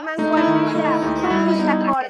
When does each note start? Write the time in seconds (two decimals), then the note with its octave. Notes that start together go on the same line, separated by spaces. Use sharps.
0.18 A3 D#4
0.32 D#4
0.37 E4
0.47 D#3
0.56 E4
0.74 A3 D#4
0.88 E4
1.02 D#2 D#4
1.24 F#4
1.30 G3 E4
1.58 B3 D#4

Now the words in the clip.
mancuernilla, su pisacorbata.